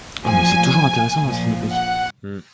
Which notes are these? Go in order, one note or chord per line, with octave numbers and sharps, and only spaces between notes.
A#2 F3 G#5
A#2
F3
F#5